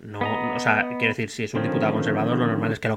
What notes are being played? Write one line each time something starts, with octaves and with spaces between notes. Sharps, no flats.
B3 D#5 A#5
D3 D#3 F3 C4 C#4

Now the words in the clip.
No, o sea, quiero decir, si es un diputado conservador, lo normal es que lo